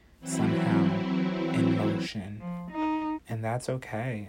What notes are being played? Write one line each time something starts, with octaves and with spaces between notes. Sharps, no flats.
E3 F#3 C4 E4
F3
D#4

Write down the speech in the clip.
somehow in motion. And that's okay.